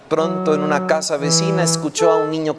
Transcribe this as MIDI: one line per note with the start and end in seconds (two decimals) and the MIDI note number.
0.15 1.03 54
1.20 1.84 52
1.99 2.27 69